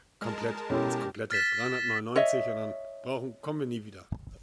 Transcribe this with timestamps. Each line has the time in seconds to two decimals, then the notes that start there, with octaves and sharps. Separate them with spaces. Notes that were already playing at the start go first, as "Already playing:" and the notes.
0.22 G#3 A#4 A5
0.70 B2 C#4 E4 G4 A4 C#5 C6
1.31 F6 A6 B6 E7
2.16 C#5 D#5 E5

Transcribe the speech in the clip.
komplett, das komplette 399 und dann brauchen, kommen wir nie wieder.